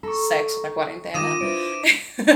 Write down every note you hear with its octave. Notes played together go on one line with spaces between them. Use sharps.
A4 A#5 C#6
D#3 F4 G4 D6 D#6 A#6 D#7 E7
D4 E4 B4 C5 D7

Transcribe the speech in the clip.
Sexo na quarentena.